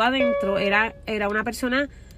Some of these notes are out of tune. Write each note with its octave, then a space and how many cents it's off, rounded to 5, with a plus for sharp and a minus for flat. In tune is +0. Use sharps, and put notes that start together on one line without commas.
C#5 +35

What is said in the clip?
adentro. Era, era una persona,